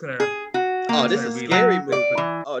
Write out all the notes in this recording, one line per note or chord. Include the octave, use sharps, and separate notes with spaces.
G#4
F#4
A#3
F#3
D5
E3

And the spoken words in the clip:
gonna. Oh, this is a scary like, movie. The, oh,